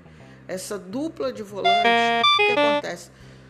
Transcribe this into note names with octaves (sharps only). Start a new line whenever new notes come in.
F5
A#3
D6
G#4
D4